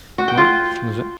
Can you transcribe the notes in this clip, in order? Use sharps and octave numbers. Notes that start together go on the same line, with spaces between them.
F#4
G5
F4